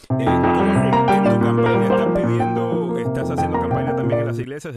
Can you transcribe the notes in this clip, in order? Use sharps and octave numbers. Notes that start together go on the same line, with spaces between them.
C3
F2
F2
G3
C3
A#3 A#5
G3 G5
A#2 D5
A#2
A#3
A#4
G3
A#3 C5
F3
D5
A#2
A#2 G5
A#3
F3
A#3
C3
F2
F2 G5
A#3 A#5
C3 G5
A#3 G5
A#2
D5